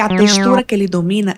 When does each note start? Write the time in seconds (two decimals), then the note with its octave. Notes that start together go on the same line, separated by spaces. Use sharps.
0.10 F#3
0.21 G#3
0.33 G3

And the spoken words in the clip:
a textura que ele domina